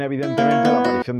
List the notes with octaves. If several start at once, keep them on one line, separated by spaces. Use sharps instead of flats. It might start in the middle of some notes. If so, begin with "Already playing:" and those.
E4
A#3
C#5
B3
F#4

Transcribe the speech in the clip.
evidentemente la aparición